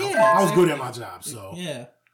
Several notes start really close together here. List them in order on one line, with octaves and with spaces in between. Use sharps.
G6 E5 A5 C6 G#6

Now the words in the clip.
Yeah, I, I was good at my job, so Yeah.